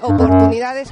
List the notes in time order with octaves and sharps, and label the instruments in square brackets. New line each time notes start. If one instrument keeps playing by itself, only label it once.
[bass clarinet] G2
F2
F#2